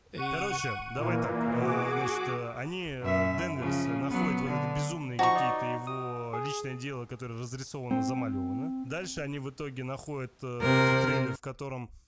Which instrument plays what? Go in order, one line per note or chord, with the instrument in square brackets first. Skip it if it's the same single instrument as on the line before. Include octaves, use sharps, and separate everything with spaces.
[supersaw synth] F#5 C#6 D#7
A#2 E3 A#3
F#4 G#4 D6
[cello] F#2 E5
C#3 F3
F#3 B3
D3
[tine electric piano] F3 D#4 [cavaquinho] F#4 C#6
[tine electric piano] D#4 D5 D#5
D#6
G#4
[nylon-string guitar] C4 G5
[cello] C3 A#4